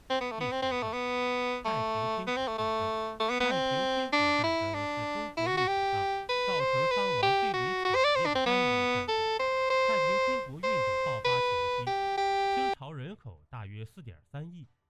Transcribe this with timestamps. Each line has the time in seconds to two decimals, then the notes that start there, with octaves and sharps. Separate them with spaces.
0.10 C4
0.21 B3
0.31 A3
0.41 B3
0.52 C4
0.62 C4
0.72 B3
0.82 A3
0.93 B3
1.65 A3
2.27 B3
2.37 C4
2.48 A3
2.58 A3
3.20 A3
3.30 B3
3.40 B3
3.51 C4
4.13 D4
4.44 E4
4.74 D4
5.37 E4
5.47 F#4
5.57 F#4
5.68 G4
6.29 B4
6.60 C5
6.91 B4
7.23 G4
7.54 F#4
7.85 F#4
7.95 C5
8.04 D5
8.15 C5
8.26 D4
8.35 C4
8.46 B3
9.08 A4
9.39 C5
9.70 C5
10.63 C5
11.25 B4
11.87 G4
12.17 G4